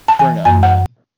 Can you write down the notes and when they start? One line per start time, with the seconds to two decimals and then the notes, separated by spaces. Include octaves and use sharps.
0.08 A5
0.19 E3 G#5
0.45 F#2 G#5
0.63 F#5